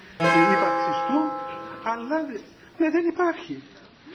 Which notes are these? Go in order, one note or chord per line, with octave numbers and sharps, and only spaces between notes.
E3 C5